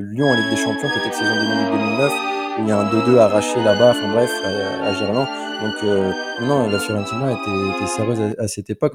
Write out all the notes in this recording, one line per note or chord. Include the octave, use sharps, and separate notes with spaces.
C#4 E4 A4 G#6
B3 D#4 G4 G#6
G6
A#3 C#4 E4
D#6
D4 G4
A#3 C#4 E4 E6
B3 D#4 G#4
F#6
A3 D4 F4 A4
G6
A3 C#4 F#4 A4
F6
A3 D4 G4 F6
F#6
B3 D#4 G4
G6
B3 D4 F4 A4
F6
C#4 E4 G4 E6
D#6
C4 F4 G#4